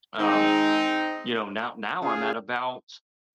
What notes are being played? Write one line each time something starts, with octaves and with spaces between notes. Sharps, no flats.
D#3 G#3 C4 D#4
C#3 F4 G#4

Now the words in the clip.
Um, you know, now now I'm at about